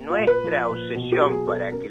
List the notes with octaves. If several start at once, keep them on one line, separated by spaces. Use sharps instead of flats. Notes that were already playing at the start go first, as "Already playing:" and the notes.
Already playing: A#3
F4
A#2
B4
F3
A#2
B2
G4
F#3
G#4
B2 A4
C#4 A#4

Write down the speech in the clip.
nuestra obsesión para que